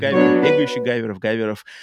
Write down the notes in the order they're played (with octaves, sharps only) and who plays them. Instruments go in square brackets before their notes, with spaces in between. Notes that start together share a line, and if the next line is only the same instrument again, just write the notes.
[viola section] F#3 B3 D4 C#5
B4